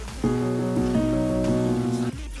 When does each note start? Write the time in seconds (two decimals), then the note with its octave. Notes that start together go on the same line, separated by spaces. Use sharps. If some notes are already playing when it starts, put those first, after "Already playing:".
0.23 B2 G#4
0.41 F#3
0.59 F#3
0.77 B2
0.95 B2 D#4
1.13 F#3
1.30 F#3
1.48 B2
1.66 A#2
1.84 A#2